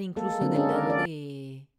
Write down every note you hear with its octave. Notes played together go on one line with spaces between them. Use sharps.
G#3 A#3 A4
D3 F#3 G#3 A#3 C4 D4
C#4 D4 G#4 A4
A#4 D5
D5